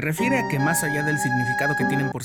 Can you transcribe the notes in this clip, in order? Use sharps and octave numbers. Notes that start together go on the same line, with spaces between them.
C3 G3 C#4 G4 A#5
G#5
G3 C4 G4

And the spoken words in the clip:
refiere a que más allá del significado que tienen por